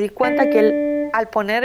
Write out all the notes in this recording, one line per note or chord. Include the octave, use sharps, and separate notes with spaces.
D4